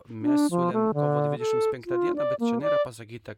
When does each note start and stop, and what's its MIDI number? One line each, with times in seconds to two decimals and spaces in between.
0.22 0.47 62
0.51 0.70 53
0.73 0.92 57
0.94 1.38 50
1.39 1.70 69
1.86 2.15 65
2.16 2.35 74
2.40 2.59 58
2.62 2.82 74